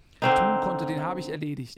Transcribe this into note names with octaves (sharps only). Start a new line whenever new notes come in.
D3 C4 D#4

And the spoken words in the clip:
tun konnte, Aber den habe ich erledigt.